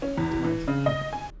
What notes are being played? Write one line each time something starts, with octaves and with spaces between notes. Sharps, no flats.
C#4
E2
E3
C#3
D#5
G#5